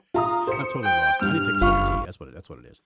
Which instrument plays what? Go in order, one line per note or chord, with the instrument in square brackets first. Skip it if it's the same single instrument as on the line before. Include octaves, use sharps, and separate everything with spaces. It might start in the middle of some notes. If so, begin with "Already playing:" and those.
[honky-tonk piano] F4 A#5 D#6
C5 C#7
[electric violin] G5
[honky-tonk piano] G2 [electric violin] F6
[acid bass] F#1 [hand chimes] F4 F5 C#6